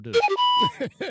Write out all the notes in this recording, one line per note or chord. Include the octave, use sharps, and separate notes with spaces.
A#4
G#5
G4
B5